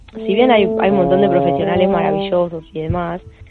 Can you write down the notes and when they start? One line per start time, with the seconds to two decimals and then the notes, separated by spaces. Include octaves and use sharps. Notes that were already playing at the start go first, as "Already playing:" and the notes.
0.16 A3
0.89 C#3
1.60 G3